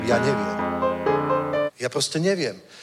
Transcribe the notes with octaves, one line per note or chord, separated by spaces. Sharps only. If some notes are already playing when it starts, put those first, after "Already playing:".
Already playing: F2
G#3
F2
C5
D3 G#4
C5
D5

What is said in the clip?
Ja neviem. Ja proste neviem.